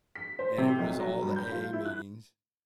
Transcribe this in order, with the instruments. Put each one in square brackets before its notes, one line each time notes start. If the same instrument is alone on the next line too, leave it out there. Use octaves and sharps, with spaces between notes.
[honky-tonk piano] B6
C5
C3
B1
F#3
G2
G6
F4
E4
F#6